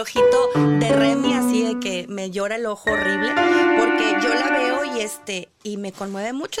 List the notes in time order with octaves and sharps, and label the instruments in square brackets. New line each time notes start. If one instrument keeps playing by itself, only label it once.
[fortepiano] B4
D3
C#4
B3
[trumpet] D4 [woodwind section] C#5 D5 [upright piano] A#6
[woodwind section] D#4 F#4 [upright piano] F4 F5